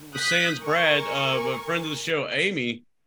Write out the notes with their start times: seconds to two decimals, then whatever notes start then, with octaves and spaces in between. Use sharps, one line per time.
0.16 D#6 F#6 G6 B6
0.61 A#4 G#5 C#6